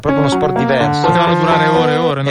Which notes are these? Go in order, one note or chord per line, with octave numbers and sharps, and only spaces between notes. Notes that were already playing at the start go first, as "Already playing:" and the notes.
C#4
F#3
A#3
D3
F3
F3
F3
B3